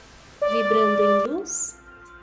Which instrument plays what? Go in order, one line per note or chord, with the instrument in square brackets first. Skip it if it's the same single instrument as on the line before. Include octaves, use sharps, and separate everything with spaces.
[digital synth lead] D5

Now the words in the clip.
vibrando em luz,